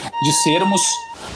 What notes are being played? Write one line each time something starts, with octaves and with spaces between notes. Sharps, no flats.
A#5